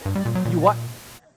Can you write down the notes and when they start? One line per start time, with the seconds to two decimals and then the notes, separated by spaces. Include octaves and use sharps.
0.05 G2
0.15 G3
0.25 A#2
0.35 F#3
0.45 A#2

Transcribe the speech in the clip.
You what?